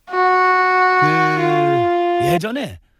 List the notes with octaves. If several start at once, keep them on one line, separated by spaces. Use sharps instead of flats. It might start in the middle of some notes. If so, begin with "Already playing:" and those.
F#4
F4